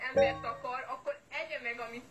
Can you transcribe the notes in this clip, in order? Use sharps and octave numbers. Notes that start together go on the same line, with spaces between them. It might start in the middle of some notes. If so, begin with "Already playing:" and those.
G#1 C#2 D#3 C#5 G5 A#6